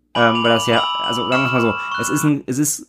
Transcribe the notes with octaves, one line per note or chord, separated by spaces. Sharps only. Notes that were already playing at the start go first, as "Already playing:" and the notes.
G#5 B5 D6 F#7
F7
F#7
G#5 B5 E6 F#7
F#7
C#6 F6 E7
C#6 F#6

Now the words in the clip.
Ähm, weil das ja, also sagen wir es mal so, es ist ein, es ist